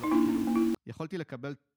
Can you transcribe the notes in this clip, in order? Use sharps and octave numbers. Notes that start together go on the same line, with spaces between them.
D#4
A#3 D4 E4
C#4
A#3
E4